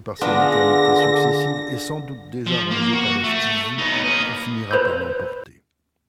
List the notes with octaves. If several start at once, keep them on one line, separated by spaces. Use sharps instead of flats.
D3 B3 D4 F4 G#4 A#6
F3
A#3
F#4
A3
B3 D#4
A#3 D#5
B4 C5 B5 E6 G6